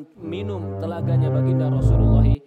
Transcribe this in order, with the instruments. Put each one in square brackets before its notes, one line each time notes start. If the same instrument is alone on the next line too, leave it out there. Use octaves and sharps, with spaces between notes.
[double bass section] G2
C3
A1